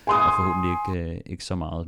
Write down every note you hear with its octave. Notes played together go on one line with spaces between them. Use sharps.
G#5 C6 D#6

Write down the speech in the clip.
og forhåbentlig ikke, øh, ikke så meget.